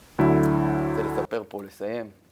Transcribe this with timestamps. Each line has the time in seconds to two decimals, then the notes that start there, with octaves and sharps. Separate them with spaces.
0.18 D2 D3 F#3 E4